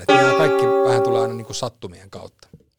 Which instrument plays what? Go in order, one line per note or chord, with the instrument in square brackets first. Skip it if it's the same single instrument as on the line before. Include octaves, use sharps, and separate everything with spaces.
[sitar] C#4 G4